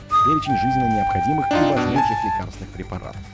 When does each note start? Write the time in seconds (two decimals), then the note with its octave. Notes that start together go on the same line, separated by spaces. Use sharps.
0.12 D#6
0.46 G5
1.51 D4 D#4 F4
1.77 B2 D4
1.96 G#5 A5